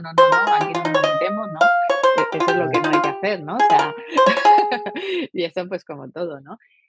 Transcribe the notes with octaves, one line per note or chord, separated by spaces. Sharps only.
C5
A#4
G#4
G4
F4
D#4
C#5
D#5
F5
C#5
C5
A#4
G4
F4
G4
F4
D#4
F4
G4
G#4
G#4
A#4
C5
C#5
C#5
G#4